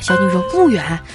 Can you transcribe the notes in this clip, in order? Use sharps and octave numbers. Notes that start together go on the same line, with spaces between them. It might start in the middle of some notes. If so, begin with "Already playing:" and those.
C5 F#6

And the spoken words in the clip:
肖金说：“不远，